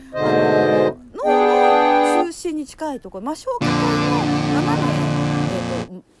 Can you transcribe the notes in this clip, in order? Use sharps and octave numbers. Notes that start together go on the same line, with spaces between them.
G#2 B2 D3 C5 D#5
B3 D4 G#4 G5
F2 A#2 D3